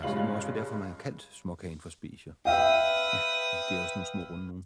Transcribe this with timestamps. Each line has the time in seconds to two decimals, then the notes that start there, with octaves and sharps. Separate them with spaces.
0.03 G2 C#3 G#3 F4 F5 F#7
2.45 B4 E5 F5 G5 D#6